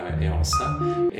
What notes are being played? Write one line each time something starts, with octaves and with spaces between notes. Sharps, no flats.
D#2
C#2
D#6
D3
F4